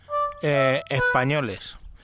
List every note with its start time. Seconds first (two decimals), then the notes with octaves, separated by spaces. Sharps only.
0.11 D5
0.54 E5
0.98 B4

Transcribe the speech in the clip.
eh, españoles,